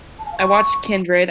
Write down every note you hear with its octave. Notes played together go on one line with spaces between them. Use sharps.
A5
G#5
F5
C#6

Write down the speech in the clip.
I watched Kindred.